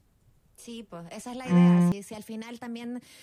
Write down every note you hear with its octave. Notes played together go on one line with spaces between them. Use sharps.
F3